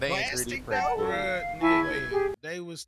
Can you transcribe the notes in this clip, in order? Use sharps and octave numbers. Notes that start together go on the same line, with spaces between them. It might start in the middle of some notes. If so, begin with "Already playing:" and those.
F#5 A5
A4
F5
E4 G#5 A5 C#6
G#6
G4 G#4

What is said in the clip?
They ain't 3D Plastic, print though? food. Bruh, Go away. nigga, they was.